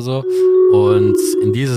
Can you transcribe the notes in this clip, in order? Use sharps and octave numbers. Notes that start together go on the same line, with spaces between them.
F#4
F#4
G#4
F#4
F4
D#4
F#4